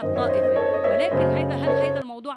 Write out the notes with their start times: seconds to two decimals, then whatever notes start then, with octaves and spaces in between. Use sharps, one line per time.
0.01 G#1 F#2 D#3 C5 D#5
0.16 C#5 E5
0.29 C5 D#5
0.43 C5 D#5
0.56 A4 C#5
0.74 D#5
0.84 C#5 E5
1.11 F#2 C#3 F#3 A3 C5 D#5
1.66 A4 C#5